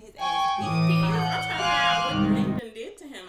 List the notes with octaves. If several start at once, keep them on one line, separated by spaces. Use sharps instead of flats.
G5 G#5 C#6
A2 E3 D6 D#6
F#5 G6
F5 G#5 C6 D6 F6 F#6
C2 G#2 D#3